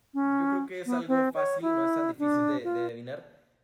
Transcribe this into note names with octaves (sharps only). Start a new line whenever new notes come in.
C#4
B3
C4
C#5
E4
D4
F4